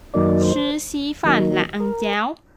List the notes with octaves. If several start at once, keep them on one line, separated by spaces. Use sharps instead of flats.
F#2 D#3 F#3 A#3 D#4 D5
C5
D#3 F#3 A#3 D#4
A#4